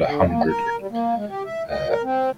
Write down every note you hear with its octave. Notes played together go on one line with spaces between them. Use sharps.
D3
A#3
A#4
G3
A#3
G#3
G4
E5
D#5
A#4
C4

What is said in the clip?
100 uh,